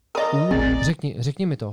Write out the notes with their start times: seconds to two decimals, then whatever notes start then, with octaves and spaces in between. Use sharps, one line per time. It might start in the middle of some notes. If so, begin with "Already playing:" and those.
0.15 A#4 D5 D#5 A#5 D#6
0.51 D#1 A1 C4 G#4 D5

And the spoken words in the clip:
U, řekni, řekni mi to.